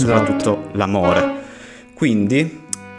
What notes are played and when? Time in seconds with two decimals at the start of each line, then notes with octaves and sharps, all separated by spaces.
0.07 G2 D#3 D4
0.24 C#4
0.39 D#4
1.03 C#4
1.11 D4
1.17 C#4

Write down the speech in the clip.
soprattutto esatto. l'amore. Quindi